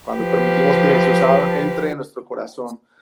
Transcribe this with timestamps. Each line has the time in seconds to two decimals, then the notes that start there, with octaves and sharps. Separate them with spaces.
0.12 F3 G4 B4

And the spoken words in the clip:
Cuando permitimos que Jesús entre en nuestro corazón,